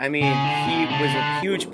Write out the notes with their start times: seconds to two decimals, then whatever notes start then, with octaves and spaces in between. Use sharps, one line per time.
0.21 C#3 G#5
0.44 D3
0.67 B2
0.90 C#3 A5
1.14 D3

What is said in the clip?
I mean, he was a huge